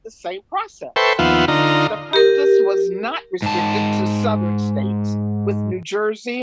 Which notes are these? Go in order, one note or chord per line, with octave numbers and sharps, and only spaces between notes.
A4 B4 C5 E5 G5 C#6
D#2 F3 B3 F4 E5 F#5
D3 D#4 F4 A#5
G4 A#4
G#2 A5